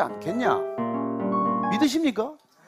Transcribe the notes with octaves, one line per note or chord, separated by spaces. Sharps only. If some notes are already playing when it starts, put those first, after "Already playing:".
G#2
E5
G4
A#2
C#4
G2
C#6
A#2
G#5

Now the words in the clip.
않겠냐? 믿으십니까?